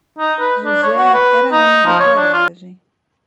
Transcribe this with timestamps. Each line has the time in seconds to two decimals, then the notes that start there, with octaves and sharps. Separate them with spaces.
0.18 D#4
0.40 B4
0.64 D4
0.83 C#5
0.97 F#4
1.14 B4
1.52 D#4
1.86 F3
2.00 C#5
2.17 D4
2.33 F4